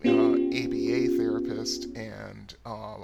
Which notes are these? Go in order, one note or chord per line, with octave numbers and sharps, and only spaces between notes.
B3 C#4 F4 G4